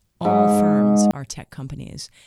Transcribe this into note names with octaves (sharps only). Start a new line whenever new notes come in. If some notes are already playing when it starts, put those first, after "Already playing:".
G#2